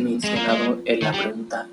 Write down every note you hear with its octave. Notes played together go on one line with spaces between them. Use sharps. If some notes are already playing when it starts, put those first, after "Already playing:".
G#3
A#3
G#3
D#3
G3